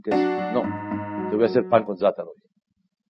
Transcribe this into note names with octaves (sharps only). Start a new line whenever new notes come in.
F#3 D4 F#4
F#3
G#2
G#2
F#3
F#3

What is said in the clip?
queso. No, te voy a hacer pan con zátano.